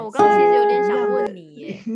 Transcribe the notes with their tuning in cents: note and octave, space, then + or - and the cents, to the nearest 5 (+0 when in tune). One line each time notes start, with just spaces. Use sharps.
G#4 -5